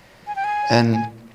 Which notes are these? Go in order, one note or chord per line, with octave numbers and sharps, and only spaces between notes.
G#5
G5
G#5
G#5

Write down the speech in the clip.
En